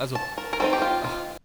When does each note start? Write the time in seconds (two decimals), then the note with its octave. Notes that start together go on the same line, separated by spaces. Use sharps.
0.15 A5
0.38 A#4
0.53 A#4
0.60 G3 C4 D#4 A4
0.73 G4
0.82 F4
1.04 F4